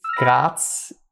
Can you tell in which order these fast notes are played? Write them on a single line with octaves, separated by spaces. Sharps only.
E6 F6 A#6 B5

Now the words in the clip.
Graz